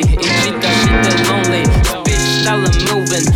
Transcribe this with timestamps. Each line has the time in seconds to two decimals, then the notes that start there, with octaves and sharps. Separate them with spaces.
0.17 F#3
0.36 A2
0.54 A#3
0.73 A2
0.93 A2
1.10 A2
1.29 A#3
1.49 F#3
1.67 A#3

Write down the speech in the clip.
If she that shit that lonely. Bitch, style moving.